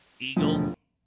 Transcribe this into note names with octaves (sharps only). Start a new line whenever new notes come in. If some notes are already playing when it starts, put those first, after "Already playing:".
E1 D2 D3 F3